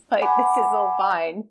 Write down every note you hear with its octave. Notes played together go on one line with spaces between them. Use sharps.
F#5 G#5 B5 D6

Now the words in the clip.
Like, this is all fine.